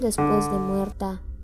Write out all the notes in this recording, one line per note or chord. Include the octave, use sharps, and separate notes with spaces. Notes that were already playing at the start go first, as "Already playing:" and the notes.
D3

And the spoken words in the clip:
después de muerta